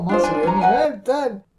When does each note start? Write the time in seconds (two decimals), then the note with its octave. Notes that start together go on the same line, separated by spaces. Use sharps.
0.09 D4 F4 C5
0.23 D4 D5 G#5
0.43 C#4 A#5
0.61 B4 F#5 G#5